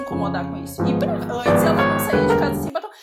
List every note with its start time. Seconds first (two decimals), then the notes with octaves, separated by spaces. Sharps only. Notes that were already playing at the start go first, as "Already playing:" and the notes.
Already playing: C#5
0.11 F2 C#3 F3
0.78 G#1 G#2 F3 G#3 B3
1.46 G#1 G#2 F3 G#3 B3 D5
1.79 C#5
2.12 E1 D2 D3 G3 A#3 B4
2.30 A#4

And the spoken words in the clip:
incomodar com isso. E pra, antes ela não saía de casa sem batom.